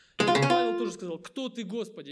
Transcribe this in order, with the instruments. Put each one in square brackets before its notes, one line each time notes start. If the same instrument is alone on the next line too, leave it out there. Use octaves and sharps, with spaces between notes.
[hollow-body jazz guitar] G#3
F4
C#3
C#4
F4